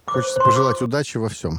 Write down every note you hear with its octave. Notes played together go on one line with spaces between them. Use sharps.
D6
C5
C5 C6
F4 D6